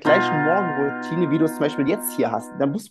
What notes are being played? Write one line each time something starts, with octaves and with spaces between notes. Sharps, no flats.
B2 D#4 F4